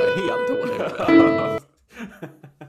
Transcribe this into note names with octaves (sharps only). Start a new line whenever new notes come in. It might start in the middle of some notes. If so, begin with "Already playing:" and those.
Already playing: B4
E4